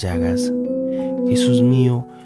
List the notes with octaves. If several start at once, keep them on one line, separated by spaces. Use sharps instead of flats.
A3 B3 B4
E4
F#3 C4 C5
F#3
B3 B4
B3 B4
F#3 B3 B4
B3 G4